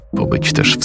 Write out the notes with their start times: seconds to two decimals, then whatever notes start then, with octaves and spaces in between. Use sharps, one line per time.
0.13 F3
0.32 D#3
0.50 D3
0.64 B2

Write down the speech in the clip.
pobyć też w